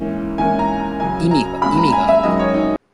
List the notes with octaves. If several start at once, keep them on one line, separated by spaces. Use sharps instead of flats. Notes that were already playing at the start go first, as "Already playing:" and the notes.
Already playing: G#2 E3 A#3 C#4
G#2 E3 A#3 C#4 G#5
A#5
A#5
F#2 C#3 F#3 G#5
A#5
A#2 G#3 C#4 B5
A#5
A#5
G#5
E5
F#2 D#3 G#3 C#4 D#5
C#5
D#4